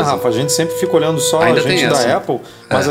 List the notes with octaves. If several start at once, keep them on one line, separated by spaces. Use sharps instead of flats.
B4
B3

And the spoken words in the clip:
Rafa? A gente sempre fica olhando só Ainda a gente da. Apple, mas É.